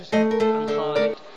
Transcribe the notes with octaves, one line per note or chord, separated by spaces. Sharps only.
A3 C5 D#5
A#4
A3 A4 C5
D3 A4 C5
A3 A#4 D5